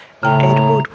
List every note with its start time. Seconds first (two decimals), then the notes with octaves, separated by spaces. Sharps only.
0.23 A2 C#3 G5 A#5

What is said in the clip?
Edward